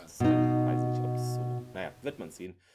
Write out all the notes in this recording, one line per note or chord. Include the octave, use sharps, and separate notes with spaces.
B2 D#4